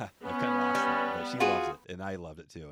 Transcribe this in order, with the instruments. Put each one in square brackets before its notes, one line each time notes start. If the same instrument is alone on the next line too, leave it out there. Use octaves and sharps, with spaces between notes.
[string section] B3 [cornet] C#4
[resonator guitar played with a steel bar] G3
F4 F#4 G#4